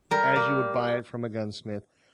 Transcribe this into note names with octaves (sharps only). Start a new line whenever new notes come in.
G3 A#4
A#3